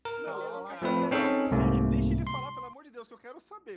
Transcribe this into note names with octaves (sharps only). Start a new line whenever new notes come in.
A#4
F3 A3 C4 B4
C4 C#4 D#4 G#4 A4
C2 G#2 C3 A3 A#3
C6